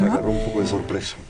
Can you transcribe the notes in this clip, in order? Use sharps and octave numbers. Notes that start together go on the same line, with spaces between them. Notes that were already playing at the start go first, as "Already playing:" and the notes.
Already playing: E3 E5
A2
G3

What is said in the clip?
¿no? Se agarró un poco de sorpresa.